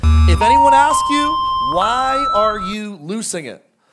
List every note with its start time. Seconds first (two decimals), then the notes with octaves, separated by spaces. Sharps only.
0.03 D#2
0.41 A#5
0.91 C6
1.82 E6